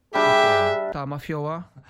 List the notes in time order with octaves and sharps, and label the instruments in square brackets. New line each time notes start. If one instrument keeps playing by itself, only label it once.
[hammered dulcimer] G3 D4 [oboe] G4 [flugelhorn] G#4 [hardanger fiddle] E5